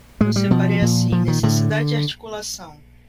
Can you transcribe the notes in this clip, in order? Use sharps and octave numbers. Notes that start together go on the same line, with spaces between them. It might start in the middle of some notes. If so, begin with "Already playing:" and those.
A2 G#3
G3
B2 F3
A#2
A#2 F3
D#3
A2 D3